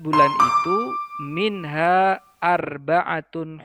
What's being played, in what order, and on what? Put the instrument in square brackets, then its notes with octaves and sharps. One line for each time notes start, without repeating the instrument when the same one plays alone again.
[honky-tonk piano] C6
D6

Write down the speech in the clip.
bulan itu minha arba'atun